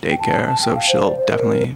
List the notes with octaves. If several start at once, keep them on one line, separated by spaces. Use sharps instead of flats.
G5
A5
A5
G5
F5
C5
D5
C5
A#4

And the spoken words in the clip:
daycare, so she'll definitely